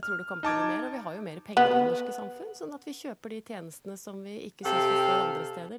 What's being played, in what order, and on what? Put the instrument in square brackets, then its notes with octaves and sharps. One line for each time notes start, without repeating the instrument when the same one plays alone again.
[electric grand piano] F6
D#4 A5 D6 G#6
[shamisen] B3
[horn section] C3 G4 A4 F5